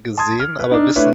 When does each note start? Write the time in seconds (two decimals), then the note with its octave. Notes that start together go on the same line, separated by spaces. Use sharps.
0.18 A5 C6 D#6 G#6
0.40 F6
0.59 B4
0.71 D4 D#4
0.96 A3 D4 E4 B4 C#5 E5